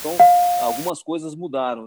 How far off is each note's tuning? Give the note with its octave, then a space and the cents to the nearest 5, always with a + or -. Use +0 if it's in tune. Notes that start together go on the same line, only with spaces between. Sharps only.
F5 +25